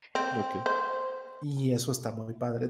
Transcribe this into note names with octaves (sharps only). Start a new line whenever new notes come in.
C4
C5